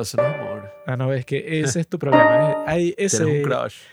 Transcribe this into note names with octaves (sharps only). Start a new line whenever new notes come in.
D5
D4 D#5 A#5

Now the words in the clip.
Eso no es amor. ah, no, es que ese es tu problema. es- Hay Tienes ese, un crush.